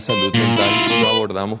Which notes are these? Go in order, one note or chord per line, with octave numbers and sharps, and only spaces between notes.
C5
A#2
E4 F4
A#3 F4
B4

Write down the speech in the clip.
salud mental y lo abordamos,